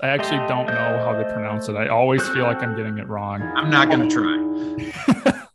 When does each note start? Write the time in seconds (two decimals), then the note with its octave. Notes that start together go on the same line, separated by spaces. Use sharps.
0.19 A3 G4 D#5 C6
0.68 A3 C5 D#5 G6
2.18 C4 F#4 A4 F#6 G6
3.37 E2 D#4 F4 G#6 A6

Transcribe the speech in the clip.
I actually don't know how they pronounce it. I always feel like I'm getting it wrong. I'm not going to try.